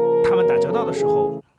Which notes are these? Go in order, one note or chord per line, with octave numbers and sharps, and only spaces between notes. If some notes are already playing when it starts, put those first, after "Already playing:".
Already playing: C#3 F3 A#3 A#4
F#2 C#3 F#3 B3
A4
C#3 E3 A3 G#4